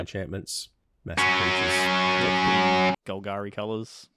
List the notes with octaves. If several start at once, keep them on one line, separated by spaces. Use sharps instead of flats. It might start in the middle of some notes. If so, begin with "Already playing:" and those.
F#3 C#4